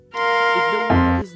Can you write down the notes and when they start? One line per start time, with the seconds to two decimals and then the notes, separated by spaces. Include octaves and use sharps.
0.16 A#4 F5 C6
0.90 F2